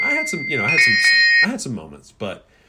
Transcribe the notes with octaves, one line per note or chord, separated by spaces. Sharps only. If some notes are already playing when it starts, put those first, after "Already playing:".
Already playing: C7
D#7
A#6 C#7
A#6 C#7